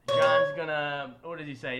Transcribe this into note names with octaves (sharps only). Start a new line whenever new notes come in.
C#5
C#5